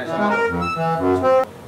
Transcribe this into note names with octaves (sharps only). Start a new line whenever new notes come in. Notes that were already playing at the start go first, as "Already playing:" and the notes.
E3
G#3
A#4
F2
E6
E3
F#2
C4